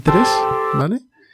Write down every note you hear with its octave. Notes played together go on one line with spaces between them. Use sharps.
G4 A4 C5 G5